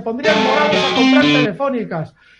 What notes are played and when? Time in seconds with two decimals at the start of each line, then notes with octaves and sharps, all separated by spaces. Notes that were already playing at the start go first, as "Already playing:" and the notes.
0.25 G#3 A4
0.72 F#3 D#5
0.96 C4
1.22 D3